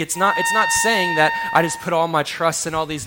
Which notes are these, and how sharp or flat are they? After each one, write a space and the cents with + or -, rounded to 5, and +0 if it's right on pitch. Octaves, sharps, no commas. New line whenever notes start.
A#5 -25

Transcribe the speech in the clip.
It's not, it's not saying that I just put all my trust in all these